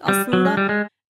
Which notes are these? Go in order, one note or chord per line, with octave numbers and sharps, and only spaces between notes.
G3
F#3
G#3
G3
G#3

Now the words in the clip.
Aslında